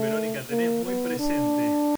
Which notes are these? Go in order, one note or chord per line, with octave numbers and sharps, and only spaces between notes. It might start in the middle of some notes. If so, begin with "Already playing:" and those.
Already playing: A3
A#3
B3
D4